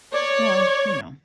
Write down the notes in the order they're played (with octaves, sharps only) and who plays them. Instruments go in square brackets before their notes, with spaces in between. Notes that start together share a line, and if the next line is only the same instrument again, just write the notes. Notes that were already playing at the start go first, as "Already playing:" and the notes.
[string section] C#5 [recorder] D5